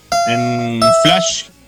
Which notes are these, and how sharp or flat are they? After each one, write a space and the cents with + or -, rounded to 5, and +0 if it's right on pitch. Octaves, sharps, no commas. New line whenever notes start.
F5 -25
E5 +0